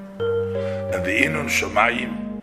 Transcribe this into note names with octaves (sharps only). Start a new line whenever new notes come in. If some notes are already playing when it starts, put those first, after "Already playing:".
Already playing: G3
G2 A#4
G4 C#5
F2 C#5
A#3
G1
G#3